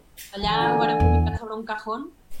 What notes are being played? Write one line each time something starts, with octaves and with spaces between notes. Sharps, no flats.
D3 E3 G#5
E2